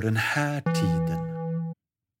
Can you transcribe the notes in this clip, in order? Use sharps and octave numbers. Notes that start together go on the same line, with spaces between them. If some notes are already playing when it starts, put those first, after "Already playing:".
E3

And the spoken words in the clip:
den här tiden.